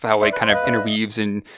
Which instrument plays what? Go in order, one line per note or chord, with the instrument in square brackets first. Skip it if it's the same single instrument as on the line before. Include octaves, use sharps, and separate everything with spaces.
[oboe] C5 [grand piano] D5 E5
[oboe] B4
C5
[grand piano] D#5 F5
[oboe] B4
[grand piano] D5 E5